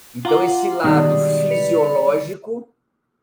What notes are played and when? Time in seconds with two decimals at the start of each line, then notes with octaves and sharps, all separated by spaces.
0.25 F4 F#5 A#5 D6
0.84 B2 D#3 G3 G#3 D#4 D5
1.50 B4 C#7 F7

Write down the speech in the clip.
Então esse lado fisiológico,